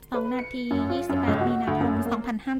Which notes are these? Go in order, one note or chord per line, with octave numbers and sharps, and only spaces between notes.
B4
C#7
F#2
F4
F#2
C#2
F#4
D2
F#2
A#3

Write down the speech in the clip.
32 นาที 28 มีนาคม